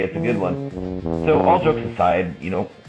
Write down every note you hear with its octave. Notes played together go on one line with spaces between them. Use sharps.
E3
C#3
F#2
E2
F#2
A#2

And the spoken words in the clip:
It's a good one. So, all jokes aside, you know,